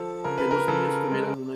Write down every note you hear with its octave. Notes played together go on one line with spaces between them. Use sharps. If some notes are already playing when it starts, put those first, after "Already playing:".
Already playing: F3 A4
C#3 A#4
B4
A#4
C#3 A4
G#3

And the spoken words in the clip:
que los niños tuvieran una